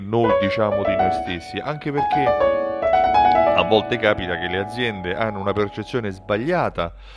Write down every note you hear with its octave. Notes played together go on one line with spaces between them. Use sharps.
B4
C#5
D5
E5
F#5
G#5
F#5
D5
C#5
E5
F#5
F#5
G#5
F#5
E5
D5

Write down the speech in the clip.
noi diciamo di noi stessi, anche perché a volte capita che le aziende hanno una percezione sbagliata